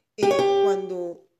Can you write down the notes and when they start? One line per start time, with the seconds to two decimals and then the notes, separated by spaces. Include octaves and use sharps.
0.23 G4
0.31 C#5
0.39 G4